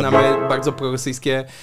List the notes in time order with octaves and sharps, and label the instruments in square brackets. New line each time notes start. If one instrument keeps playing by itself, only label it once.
[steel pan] E4 G#4 A4 C5 E5 C#6